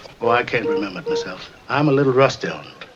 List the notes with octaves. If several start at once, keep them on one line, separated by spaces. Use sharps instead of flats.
B4
A#4
A#4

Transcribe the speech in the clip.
Oh, I can't remember it myself. I'm a little rusty on it.